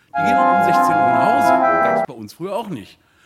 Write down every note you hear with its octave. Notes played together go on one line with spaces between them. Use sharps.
G2 F5 G#5
F3 C4 F4
G2
F3 C4 F4
G#2 F5 G#5
F3 C4 E4
G#2
F3 C4 E4
E2 E5 G5
E3 G3 A#3